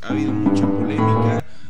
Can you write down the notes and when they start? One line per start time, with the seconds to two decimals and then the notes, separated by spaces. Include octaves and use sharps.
0.10 G#2
0.28 G#2
0.46 G2
0.63 G2
0.81 G#2
0.98 A2
1.16 A#2